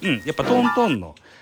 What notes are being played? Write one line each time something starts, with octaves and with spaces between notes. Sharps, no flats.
A#6
C3 F#3 G3 D#4 F4 A#4
G#5 A5 B5 D6 F6 A6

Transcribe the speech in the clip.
うん、やっぱトントンの